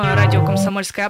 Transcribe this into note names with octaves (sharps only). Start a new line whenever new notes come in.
C#3
G#2
A2
D#3
G3